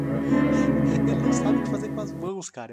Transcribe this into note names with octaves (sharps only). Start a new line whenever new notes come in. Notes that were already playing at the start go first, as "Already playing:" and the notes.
Already playing: D2 C#3 E3
C4 D4
B3 C#4